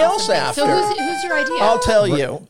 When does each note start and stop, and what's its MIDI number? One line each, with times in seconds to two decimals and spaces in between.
0.02 0.52 69
0.61 0.93 68
0.98 1.26 79
1.30 1.48 72
1.50 1.91 71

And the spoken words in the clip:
else things. after. So who's, who's your idea? I'll tell you.